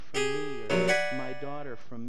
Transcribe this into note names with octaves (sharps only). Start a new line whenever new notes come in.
G4 G#4
A#1 C3 F#3
D5 F#5 G#5 B5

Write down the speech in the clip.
from me, or my daughter from